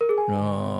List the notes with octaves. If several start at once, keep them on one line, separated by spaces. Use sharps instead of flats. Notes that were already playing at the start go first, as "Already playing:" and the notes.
A#4
G#4
G#5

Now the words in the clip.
で